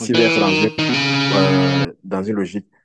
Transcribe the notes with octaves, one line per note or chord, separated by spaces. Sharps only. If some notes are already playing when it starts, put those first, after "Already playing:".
E3
D#3
D#3
B2
C#3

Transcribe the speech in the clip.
s'il veut être dans une, euh, dans une logique